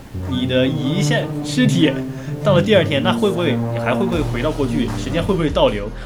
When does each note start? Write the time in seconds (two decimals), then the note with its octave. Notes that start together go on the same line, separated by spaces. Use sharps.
0.14 F#2
0.34 C3
0.56 C3
0.68 D#3
0.77 D3
1.21 D#3
1.34 D3
1.48 D3
1.63 C3
1.85 C3
2.27 D3
2.48 G2
2.70 A2
2.92 A#2
4.62 A#2
4.84 G2
5.05 F#2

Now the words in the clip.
你的遗下尸体到了第二天，那会不会你还会不会回到过去？时间会不会倒流？